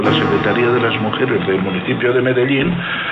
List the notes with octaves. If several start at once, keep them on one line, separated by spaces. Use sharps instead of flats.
A2 C3 D#3 A#3 B3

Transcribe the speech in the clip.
la Secretaría de las Mujeres del municipio de Medellín,